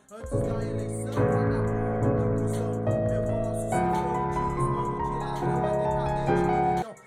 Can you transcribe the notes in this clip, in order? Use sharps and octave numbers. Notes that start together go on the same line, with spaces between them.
C5
A1 A2 E3 G#3 C#4 C#5
A1 A2 E3 G#3 C#4
A1 A2 E3 G#3 C#4
A1 A2 E3 G#3 C#4 D#5
E5
C#2 C#3 F3 F#5
A5
B5
B5
C#2 C#3 F3 C6
B5
A#5
G#5
C#2 C#3 F3 F#5
D#5
A5
G#5
C#2 C#3 F3 G5
F#5